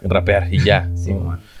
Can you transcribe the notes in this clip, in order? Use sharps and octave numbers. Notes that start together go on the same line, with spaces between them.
F2